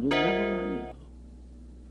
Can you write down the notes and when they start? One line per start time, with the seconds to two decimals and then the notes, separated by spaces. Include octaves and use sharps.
0.11 F4 A#4 C5 D#5 E5 F#5